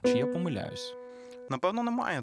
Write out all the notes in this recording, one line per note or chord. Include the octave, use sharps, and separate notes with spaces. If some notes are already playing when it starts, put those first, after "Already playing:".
B3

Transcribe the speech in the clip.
Чи я помиляюсь? Напевно, немає.